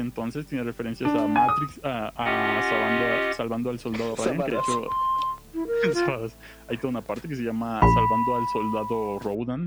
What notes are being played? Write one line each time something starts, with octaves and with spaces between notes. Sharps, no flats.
D4
G#5
D#6
C#4 F4 G4 D#5 F#5
C6
C6
E4
A#4
F4
A#1 B5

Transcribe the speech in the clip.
entonces tiene referencias a Matrix a, a salvando salvando al soldado Ryan que de hecho hay toda una parte que se llama salvando al soldado Rodan